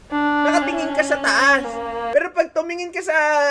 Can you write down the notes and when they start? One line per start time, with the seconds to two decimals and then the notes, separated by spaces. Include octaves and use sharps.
0.12 D4
0.62 C#4
1.64 A#3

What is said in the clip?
Nakatingin ka sa taas. Pero pag tumingin ka sa